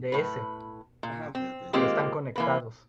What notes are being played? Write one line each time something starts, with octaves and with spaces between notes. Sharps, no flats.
A2 B4
A#2
C4
D#3 G#3 A#3 C4 F4 G4
E3 A#3 B4